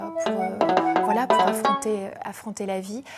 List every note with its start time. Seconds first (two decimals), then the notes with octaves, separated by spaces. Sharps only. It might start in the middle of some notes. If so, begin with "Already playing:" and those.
Already playing: E4
0.15 E5
0.26 A3
0.38 F#5
0.61 E3 E5
0.69 F#3
0.77 E3
0.84 F#5
0.96 F#3
1.03 B5
1.07 A5
1.30 A3 B5
1.39 F#3
1.47 A3
1.65 C#4 C#6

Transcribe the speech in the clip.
pour, voilà, pour affronter, affronter la vie.